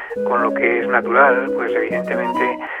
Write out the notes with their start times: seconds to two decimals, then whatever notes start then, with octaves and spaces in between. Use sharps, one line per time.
0.10 A#4
0.15 G#3 B4
0.37 C#4 D#5
0.49 C#5
0.59 G#4
0.80 G#3 B4
1.03 G#3 A#4
1.14 C#5
1.25 C#4 B4
1.47 D#4 B4
1.68 F#4 B4
1.90 F#3 D#5
2.04 D#5
2.12 B3 C#5
2.24 A#5
2.34 D#4 B5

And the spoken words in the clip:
con lo que es natural, pues evidentemente